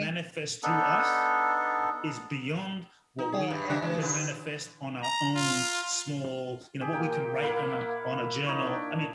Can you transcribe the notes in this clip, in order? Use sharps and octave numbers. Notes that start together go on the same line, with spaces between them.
B3 D4 D#4 A4
D#4
G#4
G2
C#3
E3
D3
A#5
F4
G4 G#4
A#2 A#3 A#4 G5
A#3 E4 F5 F#5
D#4 E4 C#5
D4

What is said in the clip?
manifest through us is beyond what oh, we can manifest on our own small, you know, what we can write on a on a journal. I mean,